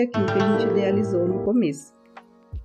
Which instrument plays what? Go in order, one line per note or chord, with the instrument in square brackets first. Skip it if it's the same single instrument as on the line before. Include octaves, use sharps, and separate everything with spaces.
[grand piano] A2 [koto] A3
[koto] G3
A3
[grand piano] G3 A#3 E4 G4
A2
G3 A#3 E4 G4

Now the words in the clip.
aquilo que a gente idealizou no começo.